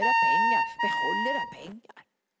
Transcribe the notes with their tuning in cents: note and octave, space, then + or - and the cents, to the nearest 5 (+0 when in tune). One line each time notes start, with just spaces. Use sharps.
A#5 -30
A#5 +20